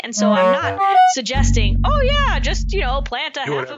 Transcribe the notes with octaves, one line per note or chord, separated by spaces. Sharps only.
G#3
F#3
G2
G4
F#5
F#1 D2